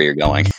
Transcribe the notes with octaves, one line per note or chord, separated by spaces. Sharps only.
G2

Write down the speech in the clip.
you're going.